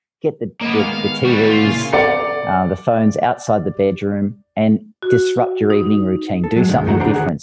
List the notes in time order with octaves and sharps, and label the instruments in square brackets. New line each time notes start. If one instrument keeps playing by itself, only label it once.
[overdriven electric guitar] A#3 B3 [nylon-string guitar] D#5
[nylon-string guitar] D#3 G#3 B3 [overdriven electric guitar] F5
[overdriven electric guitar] G3 F#4
F4
[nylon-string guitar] A#2 C#3 E4
[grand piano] D5 C#7
[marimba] F#4
D#4
[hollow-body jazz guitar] A4
F#3 G#3
B1 G2 D#3 G#3
E2 A2 A3 F#4 A#5
D3 C5 D5 A#5
D#3 G#4 F#5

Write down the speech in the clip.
Get the, the, the TVs, uh, the phones outside the bedroom and disrupt your evening routine. Do something different.